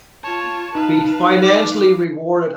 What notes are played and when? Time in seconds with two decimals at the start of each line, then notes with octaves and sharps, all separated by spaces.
0.24 F4 C#5 A5
0.75 D#4 B4 F5
1.42 D6